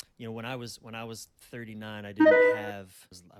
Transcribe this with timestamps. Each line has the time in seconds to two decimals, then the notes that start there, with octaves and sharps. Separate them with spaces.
2.20 D#4
2.26 D#5
2.31 B4